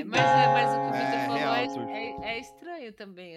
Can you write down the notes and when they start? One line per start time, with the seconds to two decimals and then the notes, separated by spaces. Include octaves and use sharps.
0.14 C#3 C4